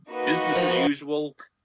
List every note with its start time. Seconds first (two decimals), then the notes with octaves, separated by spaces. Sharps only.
0.10 A#3 D#4 F#4 B4 D#5
0.56 F3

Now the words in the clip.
business as usual.